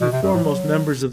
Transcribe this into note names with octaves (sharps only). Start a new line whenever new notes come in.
B2
C3
F#2
A2
F#3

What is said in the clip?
and foremost members of